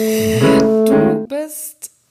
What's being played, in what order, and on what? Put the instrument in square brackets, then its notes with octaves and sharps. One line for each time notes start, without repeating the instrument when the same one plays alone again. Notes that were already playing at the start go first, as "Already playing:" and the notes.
Already playing: [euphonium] A3
[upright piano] C#3 G#3 C#4 E4 B4 [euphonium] A3
[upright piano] D#3 G#3 C#4